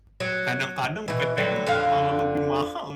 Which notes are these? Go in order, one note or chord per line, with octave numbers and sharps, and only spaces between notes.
F#3
B2 E3
D3 F#3 G3
F2 D3 F5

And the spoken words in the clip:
kadang-kadang PTN malah lebih mahal